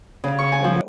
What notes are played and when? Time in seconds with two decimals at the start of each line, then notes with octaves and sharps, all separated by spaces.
0.24 C#3
0.39 C#6
0.52 G#5
0.64 F3